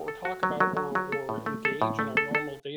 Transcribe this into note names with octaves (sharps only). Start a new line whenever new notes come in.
A4
F#4
F#3
F#3
F#3
F#3
A4
A2
A3
A4
A2
A3
A4
A4